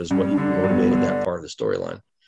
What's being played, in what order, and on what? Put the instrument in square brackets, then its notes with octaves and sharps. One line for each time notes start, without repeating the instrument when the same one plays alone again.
[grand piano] G2 [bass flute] C#4
[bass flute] D4
[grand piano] D3
G2
[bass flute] B3
[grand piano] D3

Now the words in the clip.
is what Mm. motivated that part of the storyline.